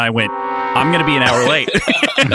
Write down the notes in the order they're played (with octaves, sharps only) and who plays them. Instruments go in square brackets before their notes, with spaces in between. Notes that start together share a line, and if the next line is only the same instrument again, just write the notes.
[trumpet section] C4 C#4 G4 B4 A#5 C#6